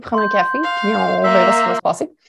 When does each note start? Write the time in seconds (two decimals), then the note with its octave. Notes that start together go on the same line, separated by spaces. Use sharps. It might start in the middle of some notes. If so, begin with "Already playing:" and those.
0.14 C6 G6
0.63 F5
1.24 A#3 E5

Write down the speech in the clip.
prendre un café, puis on, verra ce qui va se passer.